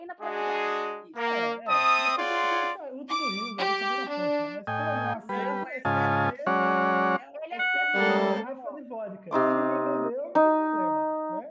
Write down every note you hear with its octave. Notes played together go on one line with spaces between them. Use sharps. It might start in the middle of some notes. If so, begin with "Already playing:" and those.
G#3 D4 F#4 G#4
A#3
C4 E5 A5 D#6
F4 G#4 C#5 D5 F#5 C6
D6
G4
D4
A2 D#5 G5 G#5
G3 B4
G#2 C#3 F4 D#5 G#5 A5
F#3 G#3 C#4 C#5 D5 F#5
F#5
G3 G#3 A#3 A4
C3 D#4 C6 D6
D#4